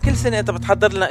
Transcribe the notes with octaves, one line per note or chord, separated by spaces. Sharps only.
E2 A#2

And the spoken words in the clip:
كل سنة أنت بتحضر لنا